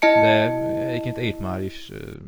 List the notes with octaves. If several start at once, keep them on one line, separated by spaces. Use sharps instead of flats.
E4 D#5 A5 C#7